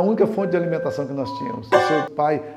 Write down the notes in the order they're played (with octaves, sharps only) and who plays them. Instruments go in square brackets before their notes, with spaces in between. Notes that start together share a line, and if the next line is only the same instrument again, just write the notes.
[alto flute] A3
C5
B5
[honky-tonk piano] F#4 C5 D5 [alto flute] G5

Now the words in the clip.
única fonte de alimentação que nós tínhamos e seu pai